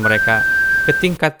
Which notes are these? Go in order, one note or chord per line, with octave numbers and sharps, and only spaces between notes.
F#6
G6